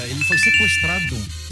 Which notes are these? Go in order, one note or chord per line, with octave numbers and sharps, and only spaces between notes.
E7
A6
D7
F7